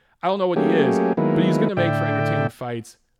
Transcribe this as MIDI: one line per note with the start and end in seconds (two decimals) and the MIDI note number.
0.56 1.13 54
0.56 1.13 57
0.56 1.13 58
0.56 1.13 61
0.56 1.13 67
0.56 1.13 68
1.17 1.68 51
1.17 1.68 54
1.17 1.68 56
1.17 1.68 58
1.17 1.68 59
1.17 1.68 64
1.77 2.47 45
1.77 2.47 50
1.77 2.47 74
1.77 2.47 76
1.77 2.47 79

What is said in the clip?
I don't know what he is, but he's going to make for entertaining fights